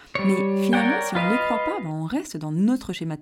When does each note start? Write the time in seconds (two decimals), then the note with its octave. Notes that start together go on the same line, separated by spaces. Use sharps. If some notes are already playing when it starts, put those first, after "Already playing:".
0.15 G3 C#5
0.73 A#4 C#5 D5 F#5 G5
1.15 F4 B4 D#5 F5